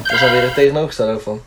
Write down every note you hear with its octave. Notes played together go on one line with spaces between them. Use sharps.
F5 B5 G6